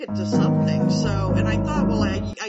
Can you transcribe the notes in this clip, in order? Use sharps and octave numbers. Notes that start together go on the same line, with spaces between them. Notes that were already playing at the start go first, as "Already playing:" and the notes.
G#2
D#3 F#3 B3
G#2
D#3 F#3 B3
G#1
G#2 F#3 C#4 E4
G#1
G#2 F#3 C#4 E4
F#2